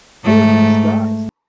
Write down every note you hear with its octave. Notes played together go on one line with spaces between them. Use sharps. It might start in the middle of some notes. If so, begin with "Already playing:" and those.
G#2 A3